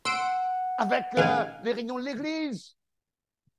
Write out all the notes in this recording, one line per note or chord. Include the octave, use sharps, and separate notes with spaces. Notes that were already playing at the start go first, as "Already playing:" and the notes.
F#5 C6 E6 D7
A1 C#3 D#4 F5 G#5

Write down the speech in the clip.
avec euh, les réunions de l'Église.